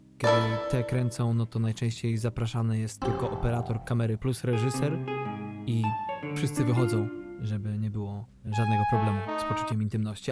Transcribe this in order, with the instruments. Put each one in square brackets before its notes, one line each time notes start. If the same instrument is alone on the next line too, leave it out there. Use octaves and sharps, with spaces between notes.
[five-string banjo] E4 A4 B4 D5
[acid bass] F1 [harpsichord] C4 G4
[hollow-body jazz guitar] G#4
C3
G#4
G#2
A5
C#5
D3
D4
F4
[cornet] G#5
A3
D#4